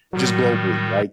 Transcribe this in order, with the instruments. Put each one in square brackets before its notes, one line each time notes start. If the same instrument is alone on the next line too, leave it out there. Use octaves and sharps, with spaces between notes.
[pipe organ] A2 D#3 G3 [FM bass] F#3